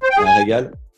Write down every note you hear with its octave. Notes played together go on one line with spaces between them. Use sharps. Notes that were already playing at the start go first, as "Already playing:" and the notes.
C5
G5
G#4
G#5